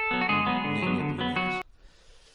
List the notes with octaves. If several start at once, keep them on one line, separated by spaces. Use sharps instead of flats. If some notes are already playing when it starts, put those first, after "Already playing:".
Already playing: A4
F#3 B3
F#4
D3 G#3 G#4
F#3 B3
D3
F#3 B3
D3
F#3 B3
F#3 F#4